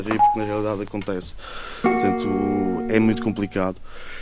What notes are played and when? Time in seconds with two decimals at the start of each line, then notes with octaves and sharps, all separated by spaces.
0.19 G#5
1.84 A#3 F#4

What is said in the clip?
rir porque na realidade acontece. Portanto, é muito complicado.